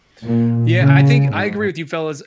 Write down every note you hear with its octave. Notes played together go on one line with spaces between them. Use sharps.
A#2
C#3
G#2